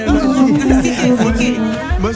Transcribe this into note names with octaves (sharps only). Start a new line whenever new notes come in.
D4
C4
C4
D4
C4
B3
A3
B3
A3
B3
A3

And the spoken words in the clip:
vas-y. C'est qui Moi,